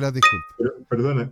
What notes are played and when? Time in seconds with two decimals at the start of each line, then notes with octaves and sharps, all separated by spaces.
0.23 D#6 A#6 D#7